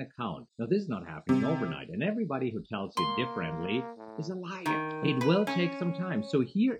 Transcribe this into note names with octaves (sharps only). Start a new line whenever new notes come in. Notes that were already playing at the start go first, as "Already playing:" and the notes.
C3
A#3 C6
A2
D#3
B4
C#4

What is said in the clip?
account. Now, this is not happening overnight. And everybody who tells you differently is a liar. It will take some time. So here